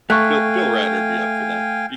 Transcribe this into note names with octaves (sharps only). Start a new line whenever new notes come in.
A3 F5 G5 G#5 C#6 F#6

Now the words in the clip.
Bill Bill Ratner would be up for that. If you